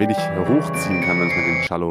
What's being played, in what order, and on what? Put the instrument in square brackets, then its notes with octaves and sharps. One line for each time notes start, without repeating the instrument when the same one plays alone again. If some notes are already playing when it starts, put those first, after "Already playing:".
Already playing: [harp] G3
E3
C#3
[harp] F2 [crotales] D7
[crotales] D7
[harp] F2 [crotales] C#7
[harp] E3 [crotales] C7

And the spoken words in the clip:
wenig hochziehen kann, wenn es mit den Cialo